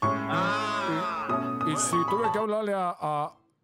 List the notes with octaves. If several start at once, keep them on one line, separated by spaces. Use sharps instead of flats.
A2 G#3 C#4 C#6
B2 A3 C#4 D#6
D#6
C#6
B5
A5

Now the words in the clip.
Y, y- y si tuve que hablarle a, a-